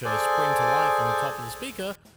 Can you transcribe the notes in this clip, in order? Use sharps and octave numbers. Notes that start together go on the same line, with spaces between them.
G#4 A4 C5 D5 G#5 D6